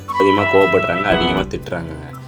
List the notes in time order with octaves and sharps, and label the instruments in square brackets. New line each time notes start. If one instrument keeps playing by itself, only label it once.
[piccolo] C#6
B5
E5
[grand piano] F#2 E3 B3 E4 G#4 [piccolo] F#5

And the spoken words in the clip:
அதிகமாக கோவப்படுறாங்க அதிகமாக திட்டுறாங்க